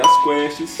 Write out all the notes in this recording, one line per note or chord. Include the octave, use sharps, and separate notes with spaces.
B5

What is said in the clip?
as quests